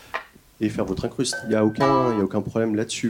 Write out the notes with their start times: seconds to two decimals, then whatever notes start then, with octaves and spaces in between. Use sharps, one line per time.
1.33 C#5
1.81 E4 E5 G#5 D6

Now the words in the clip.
et faire votre incruste. Il n'y a, aucun- y a aucun problème là-dessus.